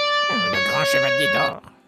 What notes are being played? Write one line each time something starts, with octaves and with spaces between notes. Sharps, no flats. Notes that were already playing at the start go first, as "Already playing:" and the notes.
Already playing: D5
C#5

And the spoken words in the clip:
Euh, Le grand chevalier d'or.